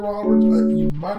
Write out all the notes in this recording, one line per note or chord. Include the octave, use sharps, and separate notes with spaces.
A3 D4 F#4 C#5